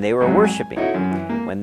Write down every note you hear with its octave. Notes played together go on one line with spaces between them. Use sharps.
F2 G#2 F#3
G#5
D#4 E4 F#4 A4 C#5 D#5
F#2
E3
A#3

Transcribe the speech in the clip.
they were worshiping, when